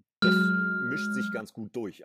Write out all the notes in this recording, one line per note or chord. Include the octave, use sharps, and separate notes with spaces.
F#3 G#3 F6